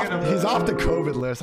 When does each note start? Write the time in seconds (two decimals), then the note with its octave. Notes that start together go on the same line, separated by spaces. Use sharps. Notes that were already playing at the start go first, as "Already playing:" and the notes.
Already playing: A#3
0.10 F3 C5
0.25 D#4 A#4
0.39 A#3
0.54 F3 G#4
0.69 C#3 G#4
0.77 G4
0.84 G#3 F4
0.95 G4
1.00 C#3 F4